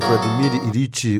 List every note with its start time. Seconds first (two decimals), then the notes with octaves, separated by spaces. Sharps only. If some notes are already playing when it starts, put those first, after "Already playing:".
0.01 E2 C#3 F#3 A#4
0.22 A4
0.43 A#4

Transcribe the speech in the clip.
vladimir irici